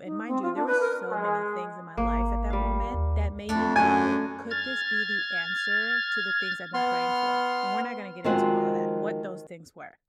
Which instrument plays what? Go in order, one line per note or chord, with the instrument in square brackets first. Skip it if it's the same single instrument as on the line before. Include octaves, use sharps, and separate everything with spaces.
[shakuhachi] D#4
C4
F4
D4
B4
A#4
[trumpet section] G#3
[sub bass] G#1 [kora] A#3
[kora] G3 F5
[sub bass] D#2
[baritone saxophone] F2 [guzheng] A3 D4
[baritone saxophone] F#2 [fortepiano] G#5
[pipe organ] F6 G#6 A6
[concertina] B3 C6 F6
[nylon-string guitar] D#3 F3 G#3 C4 F4 F#4